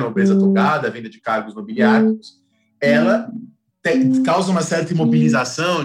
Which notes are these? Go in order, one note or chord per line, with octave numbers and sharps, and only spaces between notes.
G3
A3
A#3
C4
A#3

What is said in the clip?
nobreza togada, a venda de cargos nobiliários, ela te, causa uma certa imobilização